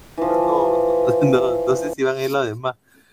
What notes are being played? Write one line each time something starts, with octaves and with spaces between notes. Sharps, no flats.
E3 F3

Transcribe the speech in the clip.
No, no, no, no, no sé si van a ir los demás.